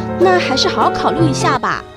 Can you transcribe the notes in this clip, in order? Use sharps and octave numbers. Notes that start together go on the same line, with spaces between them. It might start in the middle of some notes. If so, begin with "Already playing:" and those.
Already playing: A2 F#3 A4
C5
C#5
C5
A#4
A4
F#4
A4
C3 F3 C5
A4